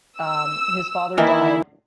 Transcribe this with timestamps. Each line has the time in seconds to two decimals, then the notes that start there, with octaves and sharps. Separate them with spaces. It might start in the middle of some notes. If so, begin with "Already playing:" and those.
0.21 E6
1.17 D#3 E3 A#3 E4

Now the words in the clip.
um, his father died